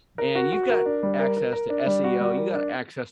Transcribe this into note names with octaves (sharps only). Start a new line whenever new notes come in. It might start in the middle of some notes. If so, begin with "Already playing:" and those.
A#4
F#4
F#4
A#4
D4
G3
A#4
A#4
A#4
D4
G3
F#4
G3
A#4
D4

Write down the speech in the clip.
and you've got access to SEO. You got access